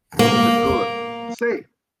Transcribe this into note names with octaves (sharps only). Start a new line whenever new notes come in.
A#3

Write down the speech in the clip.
outra pessoa. Não sei.